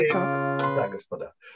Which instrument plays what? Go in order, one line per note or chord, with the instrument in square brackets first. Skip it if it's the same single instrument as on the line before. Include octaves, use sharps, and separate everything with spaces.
[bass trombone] C#3 [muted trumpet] F4 [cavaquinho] D6
[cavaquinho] B4 C6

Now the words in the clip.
где как. Да, господа.